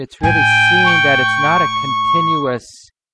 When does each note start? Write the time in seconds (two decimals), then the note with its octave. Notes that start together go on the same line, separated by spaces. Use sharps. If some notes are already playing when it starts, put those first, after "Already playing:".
0.23 A2 G5 G#5
0.86 C#6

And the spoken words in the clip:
It's really seeing that it's not a continuous,